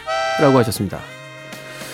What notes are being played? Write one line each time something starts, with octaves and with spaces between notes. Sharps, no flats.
E5 G5